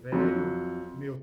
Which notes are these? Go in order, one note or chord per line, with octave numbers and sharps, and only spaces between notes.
F2 F#3